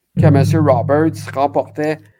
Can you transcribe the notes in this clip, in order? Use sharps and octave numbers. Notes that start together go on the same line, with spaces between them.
G#2 D3 D#3 F3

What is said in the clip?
que M. Roberts remportait